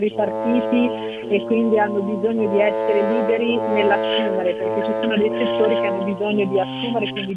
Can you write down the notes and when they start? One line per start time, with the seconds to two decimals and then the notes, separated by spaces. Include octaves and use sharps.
0.12 A2
1.24 A#2
2.37 A2
3.49 A2
4.61 A2
5.18 A#2
6.30 C3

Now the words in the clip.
ripartiti e quindi hanno bisogno di essere liberi nell'assumere, perché ci sono dei settori che hanno bisogno di assumere, quindi